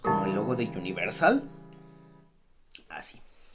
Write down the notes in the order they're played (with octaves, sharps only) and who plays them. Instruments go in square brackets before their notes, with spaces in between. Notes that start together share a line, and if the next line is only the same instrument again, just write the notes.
[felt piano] C#3 E3 G3 [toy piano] D#4 G4 A#4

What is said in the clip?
como el logo de Universal. Así.